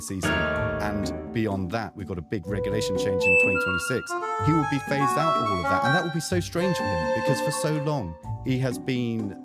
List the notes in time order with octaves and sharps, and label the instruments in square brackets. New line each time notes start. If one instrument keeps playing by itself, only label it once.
[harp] D#2 A3 C#5 F6
[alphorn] B4
[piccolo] E7
F6
[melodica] F4
A4
G#5
F#4
E5
C#6
C#4
G5
[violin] C5 A5